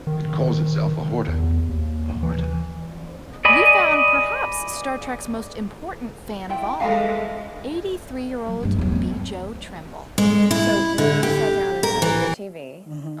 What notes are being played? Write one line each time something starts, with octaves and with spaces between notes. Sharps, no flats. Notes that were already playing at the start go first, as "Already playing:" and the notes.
D#3
E2
D#2
E3
D5 D#5 G#5 B5
E4 F4 G5
E3 G#3 A4 F5
F#3
G2 A3
E2 F#3
B3 C4
G#3
E4
D3
G4
A#4
E3